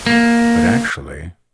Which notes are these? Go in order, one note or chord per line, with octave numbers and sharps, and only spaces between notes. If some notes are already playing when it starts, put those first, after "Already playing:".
A#3